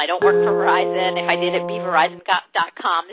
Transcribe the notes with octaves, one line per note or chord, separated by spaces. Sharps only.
F3 G#4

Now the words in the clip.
I don't work for Verizon. If I did, it'd be Verizon.com.